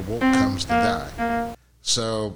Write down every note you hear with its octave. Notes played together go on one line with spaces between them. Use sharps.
C4
A#3
A#3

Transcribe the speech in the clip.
woke comes to die. So